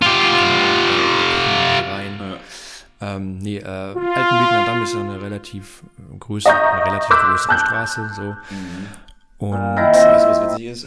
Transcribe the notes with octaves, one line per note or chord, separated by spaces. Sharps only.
F4 G4
F4
D#5 E5 A#5 C#6 G6
C6 D6 E6 F#6 G6 B6
A5 F#6 G6
A#2
D#3 E4 A#5
C4 E5
E5